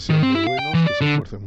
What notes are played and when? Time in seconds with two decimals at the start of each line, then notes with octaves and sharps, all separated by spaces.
0.10 D#3
0.23 C4
0.35 E4
0.47 F5
0.59 G5
0.74 E3
0.86 D5
1.01 D3